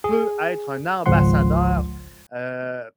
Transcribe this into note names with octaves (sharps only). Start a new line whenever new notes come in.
G#4
G#1 C#2 F3 F#5 C6